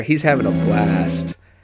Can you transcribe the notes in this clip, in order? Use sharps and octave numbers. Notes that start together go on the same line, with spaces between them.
E2 E3 G3 C4 C#4 C#5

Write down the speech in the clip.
He's having a blast,